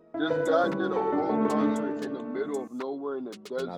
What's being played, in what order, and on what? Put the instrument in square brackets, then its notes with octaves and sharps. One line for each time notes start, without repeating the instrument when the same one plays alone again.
[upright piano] E4
B4
C#4
G3
F#4
A4
D4
A3
A3
D4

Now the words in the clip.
this guy did a whole concert in the middle of nowhere in the And I